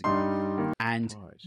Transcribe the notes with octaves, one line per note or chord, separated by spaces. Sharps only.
G2 G3 D#4 C6
D#3 A#3